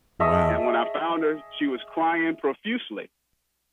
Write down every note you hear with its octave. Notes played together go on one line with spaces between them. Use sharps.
G#4 D#5 E5 A5 C#6 D#6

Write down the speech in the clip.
wow. And when I found her, she was crying profusely.